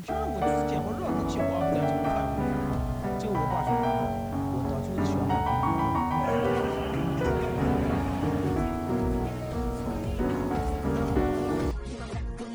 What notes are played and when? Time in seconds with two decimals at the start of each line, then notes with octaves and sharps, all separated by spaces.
0.08 D2 E5 G5
0.42 D3 A#3 D5 F#5
0.74 F#1
1.07 F#2 E3 B3
1.39 F#2 C#5 E5
1.61 D5 F#5
1.72 D3 A#3
1.83 E5 G5
2.04 C#2 E5 G5
2.37 C#3 G3 B3
2.69 B1
3.02 B2 G3 B3
3.35 B1 G5 B5
3.50 F#5 A#5
3.67 B2 A#3 F#5 A#5
3.83 E5 G5
4.00 F#1
4.32 F#2 C#3
4.64 F#1
4.97 F#2 D3 G3
5.29 D2 F#5 A#5
5.46 G5 B5
5.63 C#3 E3 A#5 C#6
5.78 G5 B5
5.95 E2 A#5 C#6
6.11 G5 B5
6.27 B2 A#3 A#4 C#5
6.44 G4 B4
6.60 C#2
6.93 C#3 E3
7.21 B4
7.25 E1 F#4 A#4
7.57 D2 C#3 G3 B3
7.90 F#2
8.23 D3 A#3
8.44 F#4
8.55 E2 E4
8.88 B2 F#3 A#3
9.20 B1
9.53 B2 A#3
9.86 F#1
10.19 F#2 D3 F#3 B3
10.51 D2
10.83 C#3 G3 A#3
11.16 G1 D4 F#4
11.48 E3 A#3 D4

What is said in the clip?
凭着我就是干活让那个小王八蛋这么快活了。结果我爸说啊、我当初的想法跟你一样。